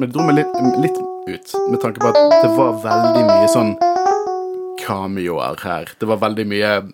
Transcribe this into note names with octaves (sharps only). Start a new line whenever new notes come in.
F#4
F4
F#4
G4
G#4
D4
E4
F4
E4
D#4
E4
F4
F#4
G4
G#4
F#4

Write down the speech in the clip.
Men det dro meg litt, litt ut, med tanke på at det var veldig mye sånn cameoer her. Det var veldig mye